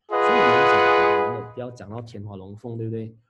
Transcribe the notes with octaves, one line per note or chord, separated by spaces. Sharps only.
F4 G#4 B4 D#5 F#5